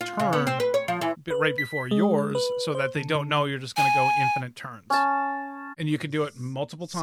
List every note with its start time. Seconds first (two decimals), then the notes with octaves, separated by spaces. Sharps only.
0.01 F4
0.19 C#3
0.33 B3
0.47 C4
0.60 B4
0.74 C#5
0.88 F3
1.01 E3
1.30 B4
1.58 B6
1.91 G#3
2.35 B4
2.75 C5
2.96 D3
3.15 D3
3.77 G#5
4.90 C#4 A5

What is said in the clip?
turn, but right before yours, so that they don't know you're just going to go infinite turns, and you can do it multiple Silly.